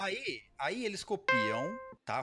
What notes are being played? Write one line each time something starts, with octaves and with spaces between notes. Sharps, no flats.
C5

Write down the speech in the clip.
Aí, aí eles copiam, tá?